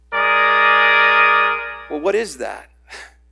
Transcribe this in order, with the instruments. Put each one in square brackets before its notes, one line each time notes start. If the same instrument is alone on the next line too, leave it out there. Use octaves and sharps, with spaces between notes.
[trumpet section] G#3 A#4 D5 D#6